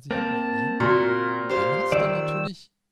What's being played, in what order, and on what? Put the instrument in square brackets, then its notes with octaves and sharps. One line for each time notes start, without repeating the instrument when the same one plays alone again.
[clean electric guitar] A#3 C4 [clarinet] A5
[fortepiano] A#2 [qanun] F#4 [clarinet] A#4
[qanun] G4 C5 F5 [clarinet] C6
[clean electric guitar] D#3 D5 [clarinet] E6